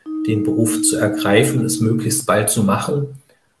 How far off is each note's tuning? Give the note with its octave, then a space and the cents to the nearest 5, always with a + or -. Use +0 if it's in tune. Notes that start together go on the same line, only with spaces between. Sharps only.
D#4 +10